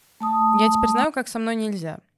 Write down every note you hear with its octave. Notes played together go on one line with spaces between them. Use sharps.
A3 A5 D#6